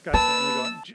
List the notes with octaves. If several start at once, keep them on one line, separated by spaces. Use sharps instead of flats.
A#3 B4 A5 E6